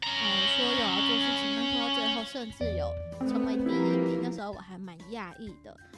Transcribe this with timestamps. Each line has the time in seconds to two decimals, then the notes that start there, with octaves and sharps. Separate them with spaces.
0.03 C#4 A#5
2.61 E2 D5
3.21 A3 B3 C4
3.66 F3 A#3 E4 G4 A#4 B4